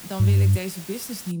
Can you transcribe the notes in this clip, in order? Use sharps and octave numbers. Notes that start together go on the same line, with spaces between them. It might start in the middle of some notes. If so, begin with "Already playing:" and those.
G#2
G2